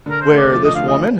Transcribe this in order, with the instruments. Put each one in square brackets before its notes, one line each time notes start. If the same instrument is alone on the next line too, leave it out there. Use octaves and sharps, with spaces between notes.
[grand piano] D3 [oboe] A#4
[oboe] C5
[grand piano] A3
[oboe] D5
[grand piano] F3 [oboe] D5
[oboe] D#5
[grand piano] D2 [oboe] F5
[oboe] D#5